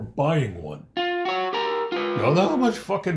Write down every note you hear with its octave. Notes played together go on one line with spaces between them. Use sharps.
F4
F#4 C#5
G4 A#4 A#5
F4 B4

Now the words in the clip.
buying one. Y'all know how much fucking